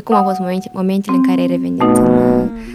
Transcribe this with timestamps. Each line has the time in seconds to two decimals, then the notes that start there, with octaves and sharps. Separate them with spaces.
0.12 F#5 D#6
1.09 C4
1.80 B2 A3 D#4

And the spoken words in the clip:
Cum au fost momente, momentele în care ai revenit în, mm.